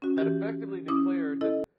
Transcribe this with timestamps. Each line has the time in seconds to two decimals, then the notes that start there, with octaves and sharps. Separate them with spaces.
0.02 C#4 F#4
0.18 E3 G4
0.88 C#4 E4 D6 D#6
1.41 E4 A4 D#5